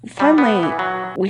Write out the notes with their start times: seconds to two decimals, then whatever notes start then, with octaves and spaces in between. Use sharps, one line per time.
0.20 G3
0.38 B3
0.63 E3
0.79 F#3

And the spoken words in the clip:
Finally, we